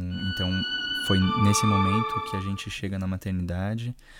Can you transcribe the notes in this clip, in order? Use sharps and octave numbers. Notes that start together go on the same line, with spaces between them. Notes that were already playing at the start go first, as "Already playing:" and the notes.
F#6
A4 D6